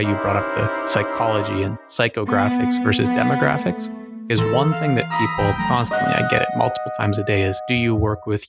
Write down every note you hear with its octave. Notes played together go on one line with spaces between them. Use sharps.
C#4 D#4 E4 G4 A#4 C5
B3
B3
A3
E3 A4 A#5 C6 E6
F5
A#5 B5 D#6 E6
D#1 E3 G5
F#3 A3 A#5
D#5 F#5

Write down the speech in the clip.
you brought up the psychology and psychographics versus demographics is one thing that people constantly, I get it multiple times a day, is do you work with